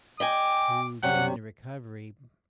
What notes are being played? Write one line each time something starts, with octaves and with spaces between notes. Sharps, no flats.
D#5 G5 G#5 D6
F#2 C3 G3 F#5